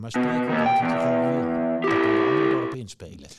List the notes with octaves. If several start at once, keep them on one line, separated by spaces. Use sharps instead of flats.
B2
D#3 A#3
G5
E2
E4 G4